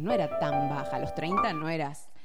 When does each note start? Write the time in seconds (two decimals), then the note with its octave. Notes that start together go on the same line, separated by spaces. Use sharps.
0.10 D5
0.31 E5
0.52 G5
1.31 C#6
1.37 D6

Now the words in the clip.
No era tan baja. A los 30 no eras.